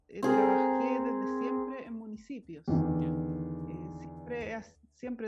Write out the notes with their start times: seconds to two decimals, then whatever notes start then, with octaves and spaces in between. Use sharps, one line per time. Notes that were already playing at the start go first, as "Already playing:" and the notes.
0.23 C4 G#4 A#4
2.68 E2 D3 D#3